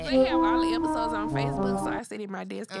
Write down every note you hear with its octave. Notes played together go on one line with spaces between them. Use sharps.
C4
E4
D#4
C#3
G3
D#4